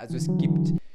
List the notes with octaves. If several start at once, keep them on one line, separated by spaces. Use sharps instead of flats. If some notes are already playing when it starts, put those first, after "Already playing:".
E3
D3
F#3
E3
D3